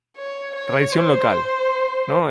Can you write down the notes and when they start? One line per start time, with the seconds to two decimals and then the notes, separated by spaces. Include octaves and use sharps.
0.17 C#5
0.55 C#5
0.92 C5